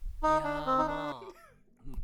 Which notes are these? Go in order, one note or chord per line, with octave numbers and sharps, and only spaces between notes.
D#4
D4
C4
D#4
D4